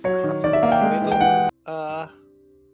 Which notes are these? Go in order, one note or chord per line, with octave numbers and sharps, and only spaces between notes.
F#3 C#5
D#3
D#3 D5
E5
A#3 F5
G5
G#3
E3
G5
E3 F#5